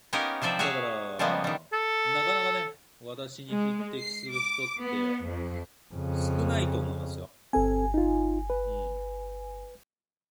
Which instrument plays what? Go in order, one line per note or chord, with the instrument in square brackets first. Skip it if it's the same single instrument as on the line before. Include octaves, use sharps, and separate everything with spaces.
[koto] A#3 B3 C#4 D#4 G4 A#4
C3 F3 C5 D5 E5
F#4 G#4 C#5 E5 F5
C#3 F3 G3 G#3 A#3 B3
D#3 G3
[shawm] A4
[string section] G#3
C7
D6
B3
F2
[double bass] F2 C#3
[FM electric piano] G1 G#5 [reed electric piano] C4 A4
[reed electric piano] D#4 F4
B4